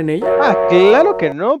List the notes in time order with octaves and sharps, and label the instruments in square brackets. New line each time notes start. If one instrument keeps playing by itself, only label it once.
[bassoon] F#3 [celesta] A#4 C#5 E5